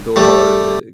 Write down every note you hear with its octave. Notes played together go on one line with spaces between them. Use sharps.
G3 A3